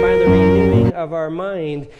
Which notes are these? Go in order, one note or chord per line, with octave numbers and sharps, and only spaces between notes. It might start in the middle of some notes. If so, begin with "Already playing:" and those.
Already playing: F#3 A#4
F#2
A#2